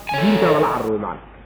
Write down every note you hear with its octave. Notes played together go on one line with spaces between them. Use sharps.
A4 C#5 G#5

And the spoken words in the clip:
diintaada la carur wey